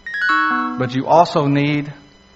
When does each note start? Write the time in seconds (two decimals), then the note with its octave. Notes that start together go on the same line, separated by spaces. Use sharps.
0.06 A#6
0.14 G#6
0.22 F#6
0.29 D#4 C#6 E6
0.50 B3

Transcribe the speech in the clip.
but you also need